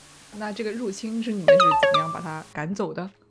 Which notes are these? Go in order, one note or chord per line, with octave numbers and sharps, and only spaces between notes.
C#5
D#6
A5
C#5
D6